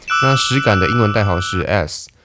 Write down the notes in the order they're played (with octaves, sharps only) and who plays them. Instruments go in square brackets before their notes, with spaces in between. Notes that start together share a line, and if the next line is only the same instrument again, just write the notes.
[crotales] D6 E6 F#6 D7 E7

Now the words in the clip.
那实感的英文代号是 S。